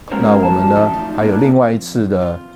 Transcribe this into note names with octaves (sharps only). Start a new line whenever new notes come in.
G#3 A#3 C#4 F#4 A#4 C5
E3 F#4 A5
A3 D4 D#4
A#3 D4